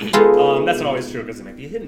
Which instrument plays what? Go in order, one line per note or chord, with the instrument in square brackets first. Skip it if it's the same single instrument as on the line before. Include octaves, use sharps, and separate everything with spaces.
[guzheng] G#3 B3 D#4 F4 A4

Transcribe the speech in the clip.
um, that's not always true because it might be hidden